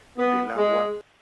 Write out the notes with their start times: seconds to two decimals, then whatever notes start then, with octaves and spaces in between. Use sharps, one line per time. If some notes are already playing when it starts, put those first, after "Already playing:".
0.17 B3
0.56 G#3